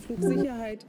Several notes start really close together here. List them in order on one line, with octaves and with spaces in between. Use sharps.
F3 G4 C#4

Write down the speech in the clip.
Flugsicherheit